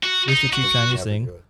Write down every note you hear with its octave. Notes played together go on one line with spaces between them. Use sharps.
F#4
D#4
F#4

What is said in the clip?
here's the cheap Chinese thing.